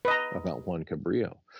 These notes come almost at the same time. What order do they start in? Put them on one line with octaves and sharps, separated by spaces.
B4 D#5 A#5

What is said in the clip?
about Juan Cabrillo.